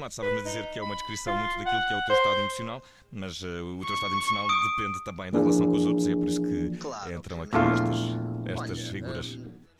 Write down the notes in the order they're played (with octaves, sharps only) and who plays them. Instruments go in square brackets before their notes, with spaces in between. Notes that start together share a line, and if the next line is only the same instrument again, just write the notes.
[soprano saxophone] B4
D#4
B5
F4
F#5
C5
[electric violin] C#6
[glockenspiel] D#6 D7
[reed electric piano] E3 F3 A#3 D4 F4 G#4
[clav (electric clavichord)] A#1 E2 A3 F4 F5